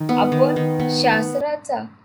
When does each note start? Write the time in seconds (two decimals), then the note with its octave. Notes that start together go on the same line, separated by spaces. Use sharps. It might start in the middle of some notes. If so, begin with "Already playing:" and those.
Already playing: D#3
0.09 B3
0.32 D#3
0.56 D#3
0.80 B3
1.04 B3